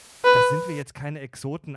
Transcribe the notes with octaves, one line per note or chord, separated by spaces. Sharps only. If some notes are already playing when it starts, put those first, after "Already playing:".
B4